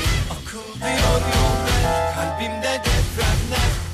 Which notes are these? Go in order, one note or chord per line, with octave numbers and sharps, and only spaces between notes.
B4 E5 F5 G5 A5 A#5
A3 B3 C#5 D#5 E5 A5
C4 E4 G4 F5 D#6 G6
B4 E5 F5 G#5 A5
C#4 E5 G5
D#5 A5